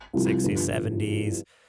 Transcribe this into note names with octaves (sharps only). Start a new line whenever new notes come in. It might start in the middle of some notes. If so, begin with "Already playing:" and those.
C2 C3 F3
G1 G2 D3 F3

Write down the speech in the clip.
60s, 70s,